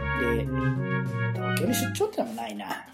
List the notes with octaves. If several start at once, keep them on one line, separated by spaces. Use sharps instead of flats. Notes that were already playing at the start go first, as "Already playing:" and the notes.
Already playing: C#2 A#4 C#5
C#3
C3 G#4 C5
F#3 A#4 C#5
A#2 A#4 C#5
F#3 D#5 F#5
G#2 F5 G#5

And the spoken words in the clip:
で、東京に出張ってのもないな。